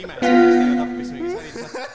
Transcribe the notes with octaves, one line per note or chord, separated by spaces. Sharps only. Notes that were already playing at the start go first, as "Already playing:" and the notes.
B3 F4 F5 F#5 A#6 B6